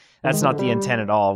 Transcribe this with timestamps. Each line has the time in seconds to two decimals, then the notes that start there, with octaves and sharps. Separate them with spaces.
0.25 D#3
0.33 G#3
0.42 F3
0.50 D3
0.59 G3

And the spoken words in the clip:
that's not the intent at all.